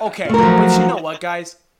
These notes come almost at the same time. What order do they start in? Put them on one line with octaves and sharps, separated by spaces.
F4 A3 A#4 F#3 F3